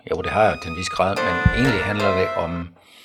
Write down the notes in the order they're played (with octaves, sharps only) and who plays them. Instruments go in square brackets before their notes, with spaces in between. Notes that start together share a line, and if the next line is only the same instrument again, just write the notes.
[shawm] D#6
[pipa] D3 E4 C5 [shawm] D4
[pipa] A#3 E4 A#4
[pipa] C5 [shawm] E5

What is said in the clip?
Jo, det har jeg til en vis grad, men egentlig handler det om